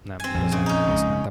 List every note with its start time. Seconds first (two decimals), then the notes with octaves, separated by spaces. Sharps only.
0.20 C4 G#5
0.35 A#1 F2
0.52 C#3
0.66 C#4 D#4
0.87 C#3 G#3